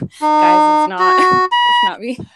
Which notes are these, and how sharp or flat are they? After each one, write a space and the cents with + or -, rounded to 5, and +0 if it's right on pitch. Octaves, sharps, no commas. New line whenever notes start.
D#4 -35
F#4 -5
B5 -35